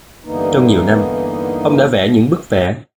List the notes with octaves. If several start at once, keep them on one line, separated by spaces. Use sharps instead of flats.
G2 D3 E3 A#3 B3 D#4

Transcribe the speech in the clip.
Trong nhiều năm, ông đã vẽ những bức vẽ